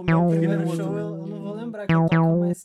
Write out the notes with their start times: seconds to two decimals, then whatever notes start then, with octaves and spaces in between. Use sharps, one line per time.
0.08 E3
0.19 F3
0.29 E3
1.89 E3
2.12 E3
2.34 F3